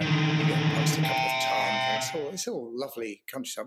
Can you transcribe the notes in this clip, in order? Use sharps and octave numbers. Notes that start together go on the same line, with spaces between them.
D3 D#3
E5 G5